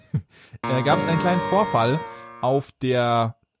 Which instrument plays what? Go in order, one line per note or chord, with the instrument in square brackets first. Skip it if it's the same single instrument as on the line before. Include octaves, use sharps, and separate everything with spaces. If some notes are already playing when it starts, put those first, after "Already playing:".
[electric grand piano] A#2 [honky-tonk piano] A#5
[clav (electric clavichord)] G2 D3 [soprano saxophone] A#4 [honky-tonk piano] C#5 F6